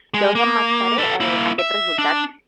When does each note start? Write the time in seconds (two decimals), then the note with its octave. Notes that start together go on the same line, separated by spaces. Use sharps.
0.14 G#3
0.35 A#3
0.98 A4 B4
1.20 A#3 E4
1.59 E5
1.98 D4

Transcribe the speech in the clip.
llavors emmascaré eh, aquests resultats.